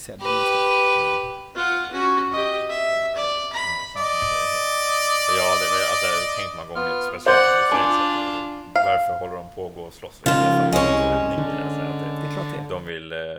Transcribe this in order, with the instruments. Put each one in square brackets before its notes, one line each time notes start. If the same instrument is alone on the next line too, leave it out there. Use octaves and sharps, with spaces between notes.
[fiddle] G4 B4
[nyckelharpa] F4 F#5
C#4 F#4
G4 D#5
E5
D5
B5
[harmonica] D5 D#5
[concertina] B3 F4 F6
[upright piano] C5 G6 [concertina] D5 [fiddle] F#5
[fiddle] D4 F4 [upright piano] G#5 D6
[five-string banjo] F5
[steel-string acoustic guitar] D#2 F4 [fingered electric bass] C#3 E3 F3
[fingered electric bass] C2 [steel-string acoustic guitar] G#3 C#4
[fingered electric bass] D3